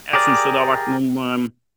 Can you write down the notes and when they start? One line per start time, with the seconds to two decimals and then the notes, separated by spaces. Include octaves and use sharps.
0.13 G4 G#4 A#4 D5